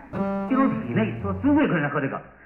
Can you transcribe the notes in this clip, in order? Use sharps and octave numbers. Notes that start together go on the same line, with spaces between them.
G3
A3
A#2
F#2